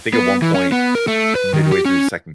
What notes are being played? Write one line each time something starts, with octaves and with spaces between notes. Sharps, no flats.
B3
E3
C#4
B3
A#4
A3
B4
D#3
G4
C#4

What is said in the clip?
think at one point midway through the second